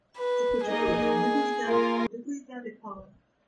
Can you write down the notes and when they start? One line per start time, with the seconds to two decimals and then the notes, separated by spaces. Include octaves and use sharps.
0.17 B4
0.67 A#3 D#4 G#4 A#4 D#5
1.67 A#3 F4 A#4